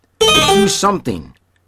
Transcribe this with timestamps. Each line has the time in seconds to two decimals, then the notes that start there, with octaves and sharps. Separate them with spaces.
0.21 A4
0.28 D#5
0.35 D#4
0.41 D4
0.48 G4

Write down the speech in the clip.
But do something